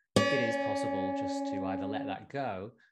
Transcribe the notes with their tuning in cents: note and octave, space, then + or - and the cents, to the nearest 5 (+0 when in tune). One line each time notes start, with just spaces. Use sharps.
C#4 +0 D5 -45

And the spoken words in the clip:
it is possible just to either let that go